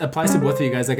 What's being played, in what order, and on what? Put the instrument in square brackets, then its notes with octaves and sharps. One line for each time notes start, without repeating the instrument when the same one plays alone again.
[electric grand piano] G3
C#4
G3
A4
C5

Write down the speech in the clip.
applies to both of you guys. Like